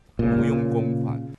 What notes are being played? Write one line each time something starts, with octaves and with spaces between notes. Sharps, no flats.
A#2 C#3